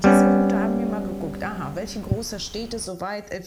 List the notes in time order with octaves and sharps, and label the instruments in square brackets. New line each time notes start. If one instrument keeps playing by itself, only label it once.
[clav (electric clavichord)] G3 B3 C#4